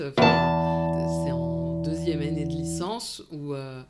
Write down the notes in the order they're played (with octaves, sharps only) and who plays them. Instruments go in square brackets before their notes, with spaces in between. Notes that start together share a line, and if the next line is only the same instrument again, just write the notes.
[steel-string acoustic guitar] E2 A5